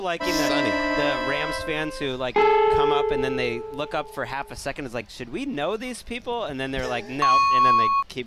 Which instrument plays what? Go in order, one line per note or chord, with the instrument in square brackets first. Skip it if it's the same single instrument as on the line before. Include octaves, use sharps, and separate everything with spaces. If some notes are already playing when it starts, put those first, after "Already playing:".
[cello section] D4 D#4 [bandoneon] C5 [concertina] E5 B5
[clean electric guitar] G#4 A4
[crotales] C#6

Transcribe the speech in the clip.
liking the sunny. the Rams fans who like come up and then they look up for half a second. It's like, should we know these people? And then they're like, no, and then they keep